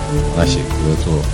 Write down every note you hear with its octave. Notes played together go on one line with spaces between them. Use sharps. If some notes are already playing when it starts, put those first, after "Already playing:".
Already playing: C#5
D3 A4
C3 A4
E4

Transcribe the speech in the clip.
帮他写歌做